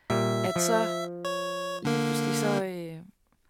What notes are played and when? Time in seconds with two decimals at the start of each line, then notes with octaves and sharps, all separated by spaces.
0.10 A#2 G3 E5
0.56 F3
1.25 C#5
1.85 D3 A#3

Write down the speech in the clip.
at så lige pludselig så øh,